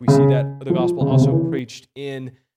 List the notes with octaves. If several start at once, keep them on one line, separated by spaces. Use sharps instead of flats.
C#3
F3
C#3
C3
C#3
E3